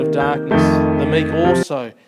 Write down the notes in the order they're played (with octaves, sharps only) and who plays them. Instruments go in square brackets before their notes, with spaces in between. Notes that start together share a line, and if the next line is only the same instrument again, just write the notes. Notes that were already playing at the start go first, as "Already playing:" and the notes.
Already playing: [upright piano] C3 D#3 A#3
G6
F2 D#3 A3 G6
C3 F3 C4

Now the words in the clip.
of darkness. The meek also